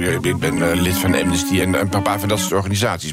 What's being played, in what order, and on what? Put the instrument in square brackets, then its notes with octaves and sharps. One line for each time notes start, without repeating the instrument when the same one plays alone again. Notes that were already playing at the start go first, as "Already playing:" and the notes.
Already playing: [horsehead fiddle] C4
[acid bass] C3
C#3
[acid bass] D3 [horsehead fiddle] C#4
[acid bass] E3
F#3
[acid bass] G3 [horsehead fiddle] C#4
[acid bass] G#3
G3
[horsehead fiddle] D4
[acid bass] F#3